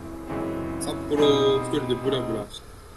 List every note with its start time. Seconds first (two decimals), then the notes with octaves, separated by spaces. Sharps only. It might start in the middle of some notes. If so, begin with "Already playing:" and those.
Already playing: F#2 C#3 E3 G#3 C4
0.27 F#2 C#3 E3 G#3 C4
1.16 B2 G3 C4 D#4 G#4
2.04 B2 G3 C4 D#4 G#4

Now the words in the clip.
札幌一人でブラブラして。